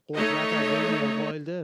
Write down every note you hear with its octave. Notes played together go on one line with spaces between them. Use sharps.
A3 D#4 C#5 D#5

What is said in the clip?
قدرت از اون میاد. وایلدر.